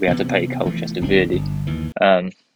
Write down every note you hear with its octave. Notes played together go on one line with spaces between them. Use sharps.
C3 D#3 E3 B3
E3 F3 A3
D1 G1 C4 D4
G1
D#2 E3